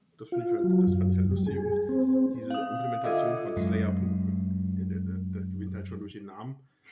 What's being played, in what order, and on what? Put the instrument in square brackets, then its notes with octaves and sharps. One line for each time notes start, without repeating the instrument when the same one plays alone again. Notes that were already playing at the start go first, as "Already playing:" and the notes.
[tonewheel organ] F4
F#3
F#2
G3
G#4
C4
[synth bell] F5 D#6
[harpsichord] D3 G#5 [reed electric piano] F4 D#5 E5
[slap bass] F#2 G#3